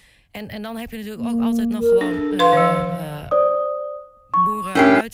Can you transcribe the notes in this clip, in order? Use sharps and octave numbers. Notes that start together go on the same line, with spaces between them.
A#3
A#4
D4 A4
B4 F5 C6
D#3 F3
C5 D5 D#6
C#6
A2 C#4 D4 G4 A#4 C7